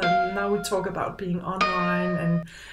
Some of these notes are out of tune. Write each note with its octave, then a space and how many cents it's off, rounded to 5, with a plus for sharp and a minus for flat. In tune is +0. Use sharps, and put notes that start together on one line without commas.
F5 +0
D#5 -20